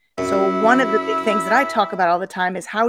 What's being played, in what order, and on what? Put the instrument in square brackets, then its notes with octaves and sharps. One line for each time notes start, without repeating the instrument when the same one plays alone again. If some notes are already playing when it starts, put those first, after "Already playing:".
[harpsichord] F#2 [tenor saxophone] E4